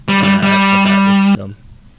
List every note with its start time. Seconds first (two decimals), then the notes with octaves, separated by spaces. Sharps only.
0.08 G3
0.23 G3
0.43 G3
0.85 G3